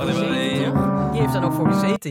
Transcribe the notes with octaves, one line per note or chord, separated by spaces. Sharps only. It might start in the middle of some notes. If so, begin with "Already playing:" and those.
Already playing: E3
G3
C4
C#3
G3
D2
C3
D#3
G3